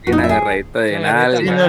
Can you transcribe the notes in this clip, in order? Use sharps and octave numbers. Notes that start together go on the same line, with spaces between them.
F#4
D#4
E4
E5
G#4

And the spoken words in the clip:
Una agarradita de Una agarradita Sí, nalga.